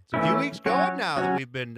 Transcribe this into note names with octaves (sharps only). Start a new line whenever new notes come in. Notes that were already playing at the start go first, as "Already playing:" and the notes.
E3 A3 C#4 E4
F#3 C#4 F#4 C#5
F#3 C#4 F#4 C#5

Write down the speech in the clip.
It's a few weeks going now that we've been.